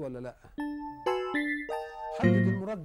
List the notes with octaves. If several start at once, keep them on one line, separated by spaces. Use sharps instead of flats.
D4 A5
F#4 B4 G#5 A5 C6 E6
D4 A6 B6 C7
A#4 D#5 G5 A5
A2 F#3 A#3 F4 C5 A#6